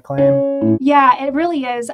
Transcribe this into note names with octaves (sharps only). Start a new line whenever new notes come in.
C#4 C#5
A2